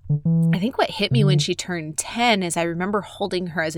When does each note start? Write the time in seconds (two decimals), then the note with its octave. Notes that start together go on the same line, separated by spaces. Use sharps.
0.10 D3
0.25 E3
1.11 C3
1.20 D3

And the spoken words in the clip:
I think what hit me when she turned 10 is I remember holding her as